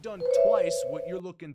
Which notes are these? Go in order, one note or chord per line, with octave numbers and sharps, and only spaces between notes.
B4
C5
C#5
E5